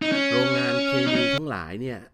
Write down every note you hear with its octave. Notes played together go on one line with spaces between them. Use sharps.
D#4
C#4
D#4
C#4